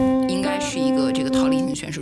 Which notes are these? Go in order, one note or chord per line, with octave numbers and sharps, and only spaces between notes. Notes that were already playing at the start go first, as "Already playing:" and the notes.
Already playing: C4
D4
C4
C4